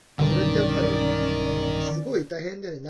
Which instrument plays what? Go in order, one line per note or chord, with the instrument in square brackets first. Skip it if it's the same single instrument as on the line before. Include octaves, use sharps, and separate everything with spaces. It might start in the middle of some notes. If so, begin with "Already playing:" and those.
[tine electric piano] B1 G2 [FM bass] D3 [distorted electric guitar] D#3 [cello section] C#4 D5